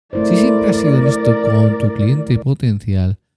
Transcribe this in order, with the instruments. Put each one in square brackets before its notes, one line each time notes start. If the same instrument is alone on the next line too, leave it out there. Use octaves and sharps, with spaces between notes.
[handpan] A3 E4 C5 [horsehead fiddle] A#4 D5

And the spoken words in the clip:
Si siempre has sido honesto con tu cliente potencial,